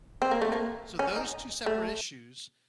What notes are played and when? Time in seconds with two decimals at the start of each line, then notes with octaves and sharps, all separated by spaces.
0.22 C4
0.31 A#3
0.42 A3
0.52 A#3
0.99 C#4
1.16 D#4
1.66 A3